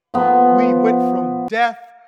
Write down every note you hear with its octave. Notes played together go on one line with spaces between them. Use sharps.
F3 B3